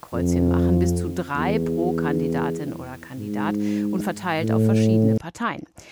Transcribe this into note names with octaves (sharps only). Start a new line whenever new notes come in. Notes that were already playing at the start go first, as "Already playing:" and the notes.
F2
E2
G#2
A2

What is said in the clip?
Kreuzchen machen, bis zu drei pro Kandidatin oder Kandidat und verteilt auf verschiedene Parteien.